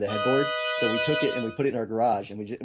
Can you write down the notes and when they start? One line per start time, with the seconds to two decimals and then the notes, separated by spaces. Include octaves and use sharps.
0.09 B4 D#5 D#6